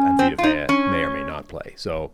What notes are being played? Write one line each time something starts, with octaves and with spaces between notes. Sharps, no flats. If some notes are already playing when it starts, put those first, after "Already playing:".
Already playing: C#4
C4
F4
D#4
C#4